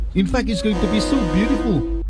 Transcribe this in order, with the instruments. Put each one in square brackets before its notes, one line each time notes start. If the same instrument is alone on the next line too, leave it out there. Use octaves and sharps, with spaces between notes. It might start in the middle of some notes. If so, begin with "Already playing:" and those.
[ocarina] C4
C#5
[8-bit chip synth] F3 B3 D#4
[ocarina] E4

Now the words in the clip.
In fact, it's going to be so beautiful.